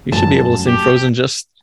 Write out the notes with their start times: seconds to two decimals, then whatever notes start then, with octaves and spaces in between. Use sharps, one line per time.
0.12 F#2 A3 A5
0.67 G4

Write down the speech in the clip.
You should be able to sing Frozen just